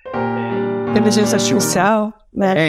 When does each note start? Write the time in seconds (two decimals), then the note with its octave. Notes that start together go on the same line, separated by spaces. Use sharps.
0.05 C5
0.13 A#2 G4 A#4
0.50 G3 D4
0.87 A#2
1.23 G3 D4
1.60 D#3 A#4 D5